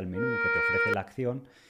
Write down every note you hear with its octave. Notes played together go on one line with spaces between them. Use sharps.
A#4